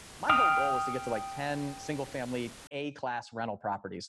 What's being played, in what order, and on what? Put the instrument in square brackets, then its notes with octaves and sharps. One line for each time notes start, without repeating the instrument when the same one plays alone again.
[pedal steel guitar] G5 D#6 F6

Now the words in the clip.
my whole goal was to get to like ten single family A class rental properties